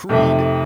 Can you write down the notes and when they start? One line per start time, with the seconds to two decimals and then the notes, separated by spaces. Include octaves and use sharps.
0.09 F2 C3 D#3 A3